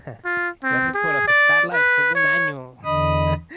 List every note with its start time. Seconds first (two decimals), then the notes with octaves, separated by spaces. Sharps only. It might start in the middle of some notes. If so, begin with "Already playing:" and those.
0.25 F4
0.63 C4
0.94 G#4
1.27 D5
1.73 B4
2.15 C#5
2.84 E2 D3 D#5 B5 D#6